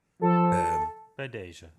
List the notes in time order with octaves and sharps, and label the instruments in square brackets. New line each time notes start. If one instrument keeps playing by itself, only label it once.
[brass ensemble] F3 [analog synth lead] A4